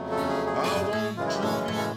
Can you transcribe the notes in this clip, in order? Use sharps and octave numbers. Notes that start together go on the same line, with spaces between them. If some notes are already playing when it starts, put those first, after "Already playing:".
Already playing: F2 C#3 F#3 A3
A4
G#4
G#4
F#2 C#3 E3 G#3 F4
E4
G4
D4
C#4
C#4